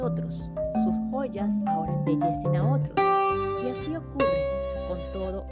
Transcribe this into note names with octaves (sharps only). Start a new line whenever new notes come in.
E3
D#5
A3
G#3
G5
D3
D4
F5
D3
D3
G4
C#5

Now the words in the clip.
otros. Sus joyas ahora embellecen a otros. Y así ocurre con todo